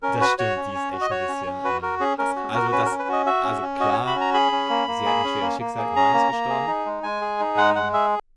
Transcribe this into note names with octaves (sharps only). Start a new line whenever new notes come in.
C#4 A#4
F#4 B4
F#4 C#5
C#4
C#4
F#4
D#5
F#4 C#5
C#4
C#4
F#4 B4
F#4 A#4
C#4 G#4
C#4 A#4
F#4
F#4 A#4
C#4 B4
A#4
C#4
B4
F#4 D#5
F#4 E5
C#4
C#4
F#4 D#5
C#5
F#4
B5
C#4 A#5
G#4 B5
C#4
A#3
A#3
G#4
C#4
A#3
A#3
G#4
C#4 A#5
A#3
A#3
G#4
D#4
G#3
G#3 G#5
G#4
D#4
G#3 F#5
G#3 F#5
G#4 E5